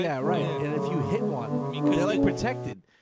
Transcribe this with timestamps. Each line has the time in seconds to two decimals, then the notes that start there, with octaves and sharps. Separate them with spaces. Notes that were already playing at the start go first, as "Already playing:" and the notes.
0.22 C#3 F3 G#3
0.36 D3
0.50 C#3
0.64 D3
0.70 F#3 A3
0.77 C#3
0.91 D3
1.04 C#3
1.17 D3 G#3 B3
1.32 C#3
1.45 D3 B3 D4
1.59 C#3
1.73 D3
1.81 B3 D4
1.86 C#3
2.12 B2 A3 C#4